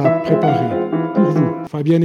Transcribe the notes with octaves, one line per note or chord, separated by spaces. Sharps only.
E3 E5
G#3 C4 F4
F#5
E3 F5
G#3 C4 F4
E3
G#3 C4 F4
E3